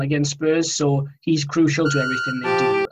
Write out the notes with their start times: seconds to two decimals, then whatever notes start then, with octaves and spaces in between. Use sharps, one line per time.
1.85 F6 F#6
2.44 F3 G4 A5